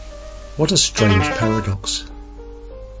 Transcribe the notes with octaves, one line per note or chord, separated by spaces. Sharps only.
G#3
G#3
D3
C4
E4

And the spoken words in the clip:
What a strange paradox.